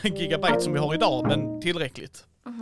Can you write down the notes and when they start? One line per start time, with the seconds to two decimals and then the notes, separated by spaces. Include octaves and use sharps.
0.09 G3
0.48 F3 A#3 D4 F4 A#4 D5
0.87 D#4
1.25 A#2 G#3 C4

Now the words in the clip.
gigabyte som vi har idag men tillräckligt.